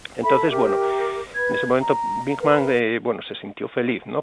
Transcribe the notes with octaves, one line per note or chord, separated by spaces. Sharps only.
A4 E5 B5
G4 A#4 E5 D6
B4 G#6
A#5
A#4 B4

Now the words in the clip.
Entonces, bueno, en ese momento Bigman eh, bueno, se sintió feliz, ¿no?